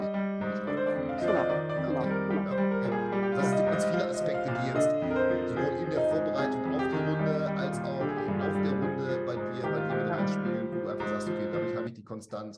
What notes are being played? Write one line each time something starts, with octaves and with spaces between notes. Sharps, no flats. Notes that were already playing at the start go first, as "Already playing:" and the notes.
Already playing: G3 D#5
G3
G#2
D3 D5
C5
D5
F2
F5
F3 D#5
D5
D#5
D#3 D5
D5
F2
C5
G3
A#4
G3 G4
C5
G3
A#4
A#2
G#4
G3 G4
G4
F4
G3
D#5
G#2
D#5
F3 F5
D#5
F3
F5
A#2
F5
D3 D#5
F2
A#4
C5
F3
F3 G#4
F3
D#4
G#2
C3 G#4
F2
G4
D#3
G3 D#4
G3
F4
A#2
D3 G4
G#4
G4
G2
F4
G4
G3
F3 G#4
F3
G#2
D#3 G4
F4
G#2 G4
G3
F3
F3
G#2
F3
F3